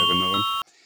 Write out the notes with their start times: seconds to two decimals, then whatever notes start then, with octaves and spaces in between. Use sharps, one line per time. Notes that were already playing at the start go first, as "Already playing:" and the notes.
Already playing: C#6 F7 G7
0.34 E6